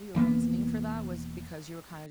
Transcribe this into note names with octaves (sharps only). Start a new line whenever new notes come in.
E1 E3 A#3 B3